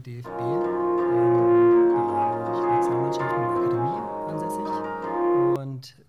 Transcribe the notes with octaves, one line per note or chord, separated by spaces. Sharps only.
F#2 D#3 F#3 F4
F#2 F3
F#2 C#3 F3
A#2 F3
A#2 F#3 D#4
C#4
F#2 C#3 F#3 C#4
D#4
F4
F#2 C#3 F3 F#4
G#4
F#2 D#3 F#3
F#2 F3 F4
C3 F#3 C4
C#4
G#2 D#3 F#3
G#2 F#3
G#2 F#3 D#4
A#4
F#2 F3